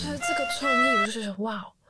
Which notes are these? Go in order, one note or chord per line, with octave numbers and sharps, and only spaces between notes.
F5
E5